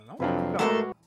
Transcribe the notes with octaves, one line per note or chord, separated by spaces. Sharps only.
F2 C3 F#3 D4 B4 F5 G5
G#3 A3 F#4 A4 A#4 F5 F#5 D6